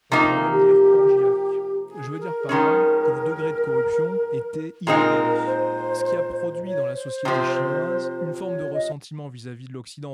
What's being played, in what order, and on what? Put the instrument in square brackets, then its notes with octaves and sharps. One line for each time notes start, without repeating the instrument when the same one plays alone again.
[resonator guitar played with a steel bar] C3 F3 A#3 D#4
[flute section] G#4
G4
G#4
G#4
A#4
G#4
[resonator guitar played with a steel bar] F2 D#3 G#3 C#4 [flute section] A#4
[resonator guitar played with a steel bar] A#2 G#3 C4 D#4 [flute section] A#4
[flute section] C5
C#5
C5
[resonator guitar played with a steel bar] C3 F3 C4
[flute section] C#5
D#5